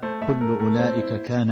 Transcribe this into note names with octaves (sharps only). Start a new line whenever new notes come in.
A3 C5
A3 E5
A3 A#4
A3 A#4
C4 C5
E4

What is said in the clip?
كل أولئك كان